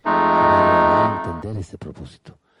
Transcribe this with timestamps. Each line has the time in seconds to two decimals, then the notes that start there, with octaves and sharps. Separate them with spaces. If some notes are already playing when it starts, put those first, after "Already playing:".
0.05 F2 G#3 A3 D#4